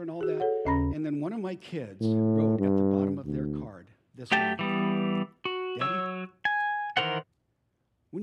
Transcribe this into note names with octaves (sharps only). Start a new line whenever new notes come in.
F#4 G#4
A4 C#5 F#5
D#2 C#3 C#4 A#5 B5 A#6
A2
G2
D2
F#3 A3 G4 G5 A5
E3 G3 B3
F#4
F#3 C#5 E6
G#5
D#3 E3 A#4 C5 F#5